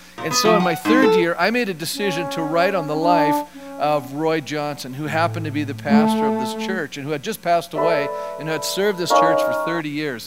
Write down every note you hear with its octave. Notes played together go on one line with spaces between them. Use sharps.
A#2
B3
F3
F#5
G#2
A4
C#4
D4
C#4
A2
A3
A3 B4 D5 E5
C#4 D#4 A#4 F5